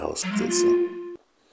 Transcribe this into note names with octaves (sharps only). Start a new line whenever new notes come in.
F#3
G#3
A#3
F4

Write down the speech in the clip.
Hausbesitzer.